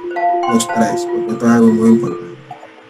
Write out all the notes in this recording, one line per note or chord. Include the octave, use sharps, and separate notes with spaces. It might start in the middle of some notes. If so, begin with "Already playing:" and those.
Already playing: F4
C5
F5 A5
F4
G5 C6
C5
C5 F5 A5
F4
F4
A4
C5
F4
F4
A4